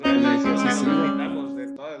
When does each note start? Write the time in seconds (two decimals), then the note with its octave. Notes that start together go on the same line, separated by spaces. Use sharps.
0.04 C#4 D#4
0.24 D4
0.44 G#3 C4
0.58 C4
0.65 B3
0.86 G3 C#4
1.26 C#4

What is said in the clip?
una vez le decimos que, nos deslindamos de todas